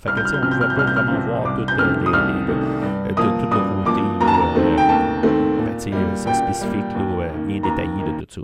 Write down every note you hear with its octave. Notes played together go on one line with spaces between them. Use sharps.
C2 F6
G6
F6
G6
C3 F3 C4 F6
G6
F6
G6
C2 F6
G6
F6
C3 F3 C4
C2 D6
G6
C3 D#3 A3 F6
D#6
C2 F6
C3 D#3 A3
G2
F3 A#3 D#6
G2 D#6
F3 A#3 D6
D#2 A#5
A5
A#5
D#3 A3 C4
G5
D#2 A5
D#3 A3 C4
A#2
G3 A#3
A#2 G5
G3 A#3
D#2
D#3 A#3
D#2 A#5
D#3 A#3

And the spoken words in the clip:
Fait que tu sais, on pouvait pas vraiment voir tout, euh, tout, le côté là, ben, spécifique, là, bien détaillé de tout ça.